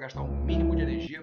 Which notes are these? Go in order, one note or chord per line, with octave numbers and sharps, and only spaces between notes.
C#2
F3 E4